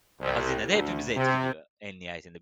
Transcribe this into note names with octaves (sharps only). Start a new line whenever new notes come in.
C2
D2
C3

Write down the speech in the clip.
E, hazine de hepimizi etkiliyor en nihayetinde.